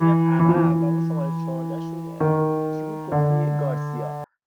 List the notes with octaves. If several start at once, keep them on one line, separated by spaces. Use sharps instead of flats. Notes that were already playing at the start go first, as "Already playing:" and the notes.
Already playing: E3
E3
F3
E3
D#3
D3